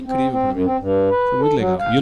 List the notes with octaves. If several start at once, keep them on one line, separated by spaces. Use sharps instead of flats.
C4
C4
F#2
C4
G2
B4
A4
F#3
F5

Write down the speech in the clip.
incrível pra mim. Foi muito legal. Cara. E eu